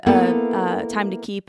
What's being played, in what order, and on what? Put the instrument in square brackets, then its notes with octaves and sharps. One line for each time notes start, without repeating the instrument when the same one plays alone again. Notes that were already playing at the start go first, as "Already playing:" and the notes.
[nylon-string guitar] A#3 B3 E4 A4